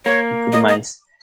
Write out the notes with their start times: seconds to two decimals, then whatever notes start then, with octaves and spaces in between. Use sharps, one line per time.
0.05 A#3 C#5
0.53 D#5
0.68 D#5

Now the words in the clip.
e tudo mais.